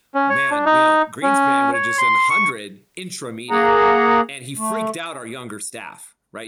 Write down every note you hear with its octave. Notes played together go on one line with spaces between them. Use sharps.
C#4
C#5
D4
D#4
C#4
C#5
C6
C#6
A#3 G#4 F#5 A#5
A3